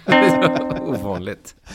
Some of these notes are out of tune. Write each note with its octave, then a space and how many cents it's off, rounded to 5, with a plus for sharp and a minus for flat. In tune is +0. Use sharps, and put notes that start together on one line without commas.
C4 +0 D#4 -45